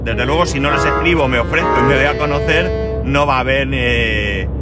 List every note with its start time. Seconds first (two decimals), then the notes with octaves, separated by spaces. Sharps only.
0.09 G#3
0.23 D#3 F#3
0.37 D#3
0.45 C3 E3
0.69 E3 E4 G#4 C#5 F5
0.91 D#3
1.14 F3
1.58 F#3 A#3 D#4 G#4 C#5
1.69 G3
1.81 G#3
1.92 A3
2.03 E3 F#3 A3